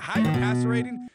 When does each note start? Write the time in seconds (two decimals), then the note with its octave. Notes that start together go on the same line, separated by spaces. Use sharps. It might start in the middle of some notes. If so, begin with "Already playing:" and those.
0.15 A3
0.25 D#3
0.34 B2